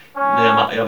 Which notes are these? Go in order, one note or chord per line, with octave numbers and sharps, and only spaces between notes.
C#4